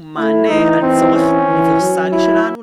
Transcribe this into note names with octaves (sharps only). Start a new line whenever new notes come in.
A3 E4
E3 D#4
E3 C4
C#4
E3
F#3
E4